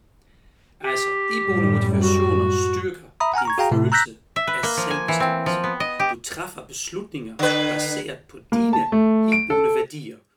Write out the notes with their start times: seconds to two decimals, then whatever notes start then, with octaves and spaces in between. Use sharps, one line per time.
0.83 G4
1.46 F#2 A2 G3
2.01 F#4
3.20 E5 A#5 B5 D#6
3.34 F#5 G#5 A#5 F6
3.45 A#5 C#6 G#6
3.58 F#4 G#4 F5 G5 A#5
3.71 A2 C3 A3
3.92 A#5 E6 F#6 G6 A#6 B6
4.36 E5
4.47 B4
4.63 A#3
4.77 F3
4.91 G#5
5.08 E3
5.20 C4
5.46 F3
5.64 B3
5.80 D#5
6.00 G4
7.39 D3 B4
8.52 A#3
8.73 A5
8.92 A3
9.32 D7
9.50 A4